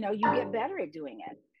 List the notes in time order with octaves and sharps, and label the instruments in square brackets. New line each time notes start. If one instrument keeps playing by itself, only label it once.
[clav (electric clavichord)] G#1 D4 A5 A#5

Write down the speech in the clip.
know you get better at doing it